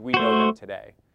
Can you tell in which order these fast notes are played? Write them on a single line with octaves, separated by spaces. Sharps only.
F#4 C5 A3